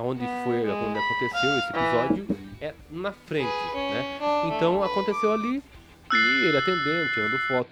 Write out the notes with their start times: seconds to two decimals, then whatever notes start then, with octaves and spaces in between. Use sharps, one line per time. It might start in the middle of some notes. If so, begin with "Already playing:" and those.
0.20 B3
0.65 G#3
0.96 B5
1.34 F5
1.74 E3
3.39 G#4 B4
3.74 C#4
4.21 D4
4.50 A3
4.82 B4
5.12 D6
6.10 E6 F#6 A6 C7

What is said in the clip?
onde foi, onde aconteceu esse episódio, é na frente, né? Então aconteceu ali e ele atendendo, tirando foto,